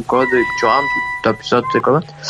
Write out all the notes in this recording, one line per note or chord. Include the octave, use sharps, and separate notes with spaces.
C6
B5
A#5
B5
C6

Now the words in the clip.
code et tu rentres, tu tapes ça, tu sais comment.